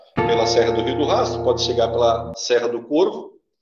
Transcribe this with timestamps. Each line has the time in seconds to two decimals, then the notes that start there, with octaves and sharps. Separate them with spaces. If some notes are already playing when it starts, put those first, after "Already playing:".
0.17 E2 A#2 A#3 F4 A4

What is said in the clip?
pela Serra do Rio do Rastro, pode chegar pela Serra do Corvo,